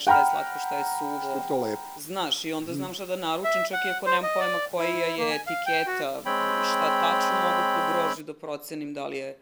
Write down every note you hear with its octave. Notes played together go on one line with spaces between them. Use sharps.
F#5 G5 A#5 B5 F6
E5
F#5
C5
D#5
D5
E4
A#3
G#5
F5
G5
F#4
G#3 C4 C#5 G5 B5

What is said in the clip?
šta je slatko, šta je suvo. Što je to lepo. Znaš, i onda znam šta da naručim, čak i ako nemam pojma koja je etiketa, šta tačno mogu po grožđu da procenim da li je